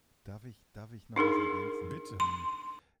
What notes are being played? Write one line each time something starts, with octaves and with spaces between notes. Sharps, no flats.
D4 D#4 G#4 A#4
C6